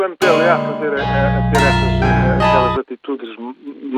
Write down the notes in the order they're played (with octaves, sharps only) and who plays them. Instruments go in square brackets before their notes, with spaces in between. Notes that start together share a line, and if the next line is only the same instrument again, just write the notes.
[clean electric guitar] D3 A#3 [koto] G3 G#3
[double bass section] B1 F#2 [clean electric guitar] G#4 F5 G#5
[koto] F4 E5 [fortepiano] A#5
[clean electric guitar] G2 B2 D3 [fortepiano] G5 G#5
[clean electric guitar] G#4 [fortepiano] D#5 A5 B5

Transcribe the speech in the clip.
o MPLA a, fazer, a, a ter essas, aquelas atitudes